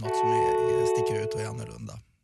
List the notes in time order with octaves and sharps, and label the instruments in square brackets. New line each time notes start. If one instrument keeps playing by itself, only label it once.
[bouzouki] A3 [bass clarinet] F#4